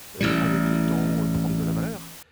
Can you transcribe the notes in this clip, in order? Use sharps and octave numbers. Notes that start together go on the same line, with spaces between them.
A1 A2 G3